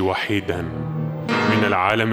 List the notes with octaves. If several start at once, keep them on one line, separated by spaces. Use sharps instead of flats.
A#2 D#3 E3
G#2 B2 A#3 B3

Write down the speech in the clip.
وحيدا من العالم